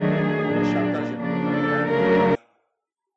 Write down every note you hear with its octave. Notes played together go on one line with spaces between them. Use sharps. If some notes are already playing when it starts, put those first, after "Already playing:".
Already playing: D#3 F#3 A3 D4 G#4
A#2 F#3 A#3 D4
C#3 F3 A#3 D4
A4
C#3 F#3 A3 D4 A#4